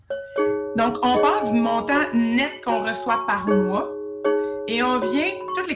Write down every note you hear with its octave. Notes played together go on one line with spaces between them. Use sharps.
C#5
D#4 G#4 C#5
D#4 G#4 C#5 D#5
G#5
B5
F#4 C#5 B5
F#4 C#5 G#5
C#6
D#4 G#4 C#5
D#4 G#4 C#5
F#4 C#5 B5
B5
C#6